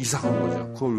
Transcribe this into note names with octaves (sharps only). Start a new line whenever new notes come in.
F2 A#2 B3